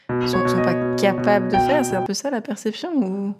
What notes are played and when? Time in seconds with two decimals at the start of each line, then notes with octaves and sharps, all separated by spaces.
0.09 B2
0.33 C#5
0.45 B2
0.58 D#5
0.81 B2
1.18 B2
1.54 B2 G5
1.90 B2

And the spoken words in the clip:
sont, sont pas capables de faire C'est un peu ça la perception ou...